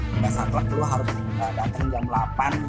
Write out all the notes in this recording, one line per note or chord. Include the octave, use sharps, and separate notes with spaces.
F1 A2 G#3 A#3